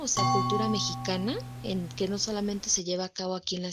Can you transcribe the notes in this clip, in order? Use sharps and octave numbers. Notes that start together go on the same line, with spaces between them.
B2 G5 C#6